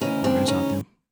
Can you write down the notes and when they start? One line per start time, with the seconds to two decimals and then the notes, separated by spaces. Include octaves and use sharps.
0.01 D2 C#3 E3 C#4 D#4
0.24 C4 D4
0.48 C#4 D#4